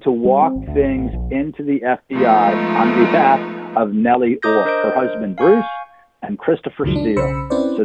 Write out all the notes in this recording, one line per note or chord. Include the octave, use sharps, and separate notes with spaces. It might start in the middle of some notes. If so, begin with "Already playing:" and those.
G3
C4
G#1
D2
G1
A1
A#1
F3 G#3 A3 B3 D#4
D#5 A#5 D6 D#6 G6 A#6
D4 A#4 C5 D#5 G6 D7
F5 G#5 C#6 G6
C#2 F#2 D#3 F3 F#3 G#3
D4
B1 C#3 C5 B5 E6 C#7
C4 C#4 E4 B4 C5 D5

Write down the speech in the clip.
to walk things into the FBI on behalf of Nellie Ohr, her husband Bruce, and Christopher Steele. So